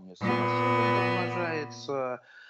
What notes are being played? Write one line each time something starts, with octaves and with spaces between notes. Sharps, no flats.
A#2 B3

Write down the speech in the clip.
меня самосевом размножается,